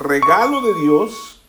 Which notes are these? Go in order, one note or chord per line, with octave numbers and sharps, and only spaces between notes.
C#6